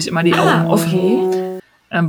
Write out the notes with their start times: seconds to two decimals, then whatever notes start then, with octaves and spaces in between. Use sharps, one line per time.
0.19 E3
0.91 F#3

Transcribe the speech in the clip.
ich immer die Augen ah, offen. okay. Ähm,